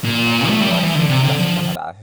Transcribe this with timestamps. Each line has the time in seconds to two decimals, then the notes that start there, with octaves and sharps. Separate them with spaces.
0.05 A#2
0.49 A3
0.61 G3
0.71 F3
0.83 E3
0.95 D3
1.10 C3
1.24 D3
1.39 F3